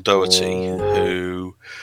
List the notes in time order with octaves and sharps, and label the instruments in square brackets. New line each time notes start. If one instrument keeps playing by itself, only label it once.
[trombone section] F#2
[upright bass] F#1 [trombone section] C4 G#4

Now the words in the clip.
Dougherty, who